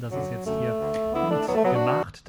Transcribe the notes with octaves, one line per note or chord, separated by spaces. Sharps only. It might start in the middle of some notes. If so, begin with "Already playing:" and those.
F#2 D3 F#3
F#2 D3 A3
D2 D3
D2 D3 B3 E4
A3 D4
E2 B2 F#3 B3
A3
F#3 B3
D4 F#4
B2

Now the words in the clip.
Das ist jetzt hier mit gemacht.